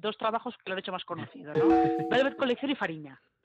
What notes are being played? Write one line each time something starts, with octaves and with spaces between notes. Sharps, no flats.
A#4
E4
F#5